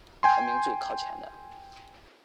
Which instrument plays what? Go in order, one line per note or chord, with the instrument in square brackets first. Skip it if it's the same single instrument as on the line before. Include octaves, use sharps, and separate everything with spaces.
[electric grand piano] G5 G#5 C6